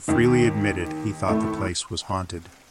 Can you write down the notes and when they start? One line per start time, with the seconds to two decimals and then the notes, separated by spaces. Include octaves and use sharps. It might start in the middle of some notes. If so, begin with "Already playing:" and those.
0.08 D#2 D#3
1.28 A2 A3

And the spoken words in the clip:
freely admitted he thought the place was haunted.